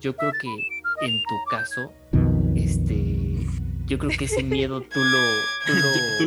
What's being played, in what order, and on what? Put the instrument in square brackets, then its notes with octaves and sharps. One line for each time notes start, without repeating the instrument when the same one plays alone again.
[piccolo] E5
A6
B5
E7
D7
F6
D#5
F7
A#5
D6
G6
G#6
[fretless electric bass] B1 F2 B2 D#3
[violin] D6 G#6
G#6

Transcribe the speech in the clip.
yo creo que en tu caso, este, yo creo que ese miedo tú lo, tú lo, Yo- tú